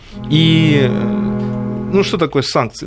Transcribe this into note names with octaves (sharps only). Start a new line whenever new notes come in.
B2 G#3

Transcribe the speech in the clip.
И э, ну что такое санкции?